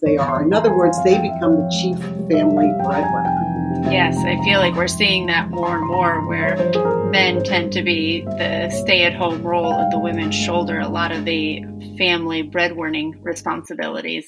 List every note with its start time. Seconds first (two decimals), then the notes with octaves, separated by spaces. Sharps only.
0.06 E2 C#5
0.21 E2
0.28 C6
0.36 E2
0.51 E2 A#5
0.67 G3 G#5
0.82 G3 F5
0.97 F2 F5
1.13 E3 G5
1.28 F2 E5
1.43 F2 C#5
1.58 F2
1.73 G#3
1.88 C3
2.04 G3
2.19 G3
2.33 C2 E5
2.50 G3
2.57 F5
2.64 G3
2.80 F2 G5
2.93 F2 A#5
3.03 G#5
3.10 F1
3.25 F1 G5
3.40 E3
3.55 F1
3.70 C3
3.86 C3
4.01 F3
4.16 C#2 A#5
4.31 C#2
4.39 A#5
4.47 C#2
4.57 A#5
4.62 F2 C6
4.77 F1
4.93 F2
5.08 E3
5.23 E3
5.38 G#3
5.53 E3 A#5
5.63 C6
5.68 G1 A#5
5.82 C3 C6
5.92 A#5
5.99 E3
6.14 G1
6.29 E3
6.40 E5
6.44 G2 C#5
6.59 F3 C5
6.74 F3 G#4
6.85 A#4
6.90 G#1 G#4
7.05 G2
7.13 A#4
7.21 G#1
7.35 G1 C5
7.51 G3
7.66 G2
7.82 G3
7.96 G1
8.11 G1
8.27 G3 E5
8.42 C2
8.50 E5
8.58 C2
8.72 A#2 C#5
8.87 C2
9.03 C2
9.18 A#2
9.33 C2
9.48 C2
9.63 G#3 F5
9.71 G5
9.78 C2 F5
9.95 G#3
10.09 G1
10.25 G#3
10.40 G#3
10.55 G2
10.70 G#3
10.85 G1
11.00 G#3
11.15 G#3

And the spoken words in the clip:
they are. In other words, they become the chief family breadwinner. Yes, I feel like we're seeing that more and more where men tend to be the stay at home role and the women shoulder a lot of the family breadwinning responsibilities.